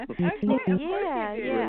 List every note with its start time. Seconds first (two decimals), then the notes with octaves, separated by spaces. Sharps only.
0.19 F3
0.43 G#3 C4
0.67 F#3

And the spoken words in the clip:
Okay. Yeah, yeah.